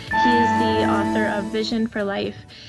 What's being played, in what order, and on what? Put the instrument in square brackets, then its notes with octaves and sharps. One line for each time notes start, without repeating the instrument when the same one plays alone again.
[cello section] G2 A3 E4 [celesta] A5 A6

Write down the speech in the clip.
He is the author of Vision for Life.